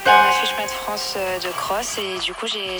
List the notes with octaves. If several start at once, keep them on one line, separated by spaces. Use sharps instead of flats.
C5 F#5 G#5 C6